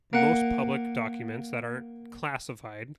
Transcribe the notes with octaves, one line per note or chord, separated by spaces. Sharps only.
A#3 F#5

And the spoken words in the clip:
most public documents that aren't classified